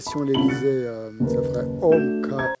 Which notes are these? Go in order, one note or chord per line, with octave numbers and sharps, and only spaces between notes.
B5
C2 D3 C#4 F4 B5 F#7
F#6 A6 C#7
F#1 D#2 A#4 B4
A3 D4 F#4 G6 E7
C5 A#5 G#6